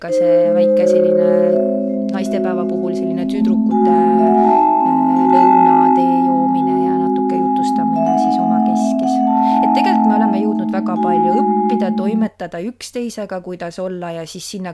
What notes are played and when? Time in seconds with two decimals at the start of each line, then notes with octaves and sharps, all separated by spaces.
0.08 D#4 C5
0.44 G#3
0.80 F#4 C#5
1.17 G#3
1.53 C4 E5
1.89 G#3
2.26 F#4 E5
2.62 G#3
2.98 C4
3.35 A3
3.71 F#4 G#5
4.07 A3
4.19 E5
4.27 F#5
4.35 G#5
4.43 D#4 A5
4.80 C4
5.16 F#4 G#5
5.30 A5
5.42 G#5
5.52 C4
5.88 C4
6.24 G#3
6.61 F#4
6.98 G#3
7.34 C4 G#5
7.70 A3
7.96 E5
8.06 D#4 F#5
8.43 A3
8.79 C4 E5
9.03 F#5
9.15 A3
9.27 A5
9.51 D#4 G#5
9.87 A3
10.25 D#4
10.61 G#3
10.96 F#4 G#5
11.33 G#3
11.70 A3
12.05 F#3